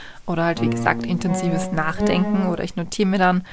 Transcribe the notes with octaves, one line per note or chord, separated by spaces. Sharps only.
A#2
F#3
G#3